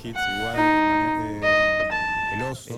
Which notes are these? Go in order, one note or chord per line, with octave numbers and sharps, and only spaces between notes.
F#5
D#4
D#5
A5